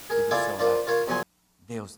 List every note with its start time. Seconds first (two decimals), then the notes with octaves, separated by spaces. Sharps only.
0.10 G#4 A#4
0.31 E4 F4 G#4 A4 D5 F5
0.59 D4 F4 A#4 C5
0.87 F4 A#4 C#5 F5
1.08 E2 F3 F#3 F#5 G#5 C6